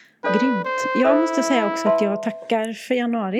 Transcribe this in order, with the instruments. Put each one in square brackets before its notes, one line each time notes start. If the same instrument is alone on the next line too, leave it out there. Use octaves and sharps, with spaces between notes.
[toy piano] D4 A4 D5 [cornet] B4
[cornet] C5
[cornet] E4 [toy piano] A4 C5 E5 B5
[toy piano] B4 E5 A5 C6